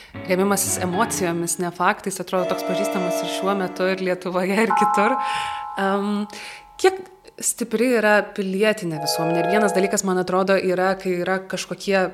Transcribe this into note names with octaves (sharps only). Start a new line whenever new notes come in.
G#2 C#4
G2 E4 F#4
F2 D3 G#4 G#5
D4 E4 A#4 E5 F5
G#5 A5 B5 C6 E6 F#6
A4 B4 D#5 F5 G#5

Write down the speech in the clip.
remimasis emocijomis, ne faktais, atrodo toks pažįstamas ir šiuo metu, ir Lietuvoje, ir kitur. Um, kiek stipri yra pilietinė visuomenė. Ir vienas dalykas, man atrodo, yra, kai yra kažkokie